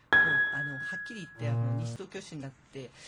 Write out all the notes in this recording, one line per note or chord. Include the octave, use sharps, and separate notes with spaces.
G#6
A#2